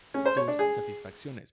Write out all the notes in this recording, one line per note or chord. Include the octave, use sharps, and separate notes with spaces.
C#4
C5
C#5
D4
G#4